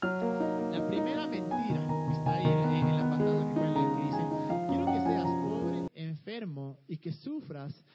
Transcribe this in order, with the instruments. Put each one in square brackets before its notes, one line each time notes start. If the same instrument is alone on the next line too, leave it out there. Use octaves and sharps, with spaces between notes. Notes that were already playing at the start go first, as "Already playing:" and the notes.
[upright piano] F#3 F6
A#3
D#4
A#3
D#4
D#4
A#3
F#3
B3 G#5
D#3
D#3 A#5
D#3
D#3 G#5
D#3
B3
D#3
B3
G#3
G#3
D#4
C#3 A#5
C#3
G#3 G#5
D#4
F3 F5
F#2
F#2 F#5
F3 G#5
F3 A#5
G#3
F3